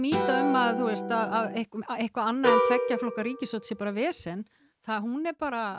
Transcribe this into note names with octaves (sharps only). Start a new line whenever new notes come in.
G3 E4 F#4 B4 F#5 G5
G4 A#4 B4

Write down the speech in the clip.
mýta um að þú veist að, að eitthvað, annað en tveggja flokka ríkisótt sé bara vesen það hún er bara,